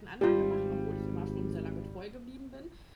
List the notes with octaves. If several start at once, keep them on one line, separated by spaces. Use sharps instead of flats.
G#1 G3 C4 F4